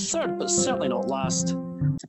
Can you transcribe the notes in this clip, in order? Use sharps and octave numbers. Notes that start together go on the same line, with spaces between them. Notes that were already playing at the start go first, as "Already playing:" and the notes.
Already playing: G3
F4
G3 C4
F3
D3